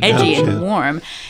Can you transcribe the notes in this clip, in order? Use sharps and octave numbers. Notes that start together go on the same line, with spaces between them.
A4
G4
G#4
B4
E5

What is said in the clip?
edgy yeah, and warm.